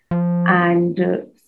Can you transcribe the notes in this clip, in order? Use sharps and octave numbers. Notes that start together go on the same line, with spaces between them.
F3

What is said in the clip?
And uh,